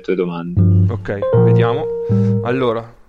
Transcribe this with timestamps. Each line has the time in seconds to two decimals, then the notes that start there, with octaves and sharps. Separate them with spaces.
0.57 G2 F3
1.22 C5
1.33 A#2 F3 A#4
2.09 A2 G3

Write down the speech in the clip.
tue domande. Ok, vediamo. Allora,